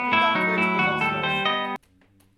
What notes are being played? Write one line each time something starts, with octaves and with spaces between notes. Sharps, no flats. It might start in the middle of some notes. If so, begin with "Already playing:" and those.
Already playing: B3
A2 E4
F#3 D#4
A2 E4
D#2 F#4
G3 A4
G3 C5
B3 D#5